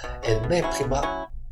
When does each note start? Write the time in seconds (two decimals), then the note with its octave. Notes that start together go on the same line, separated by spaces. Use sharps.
0.04 B2
0.23 F#3 C#4 E4
0.44 B2
0.62 F#3 C#4 E4
0.83 B2
1.02 F#3 C#4 E4